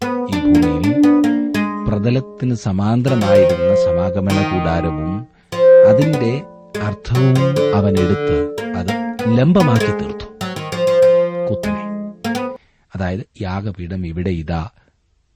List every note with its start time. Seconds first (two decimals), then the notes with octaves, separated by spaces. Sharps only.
0.02 B3
0.32 D4
0.55 A#3
0.62 B3
0.84 D4
1.03 B3
1.24 A#3
1.54 G#3
3.07 F#3
3.21 F3
3.35 D#3
3.49 F3
4.30 D#3
5.52 F3
6.01 D4
6.13 B3
6.75 G#3
7.15 F#3
7.35 F3
7.56 D3
7.97 D3
8.58 A#3
8.88 A#3
9.19 B3
9.60 B3
9.76 A#3
9.80 G#3
10.41 F#3
10.56 D#3
10.72 F3
10.87 F3
11.02 F3
11.63 G#3
12.24 A#3
12.35 B3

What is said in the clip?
ഈ ഭൂമിയിൽ പ്രതലത്തിന് സമാന്തരമായിരുന്ന സമാഗമന കൂടാരവും അതിന്റെ അർത്ഥവും അവൻ എടുത്ത് അത് ലംബമാക്കി തീർത്തു. കുത്തനെ. അതായത് യാഗപീഠം ഇവിടെ ഇതാ.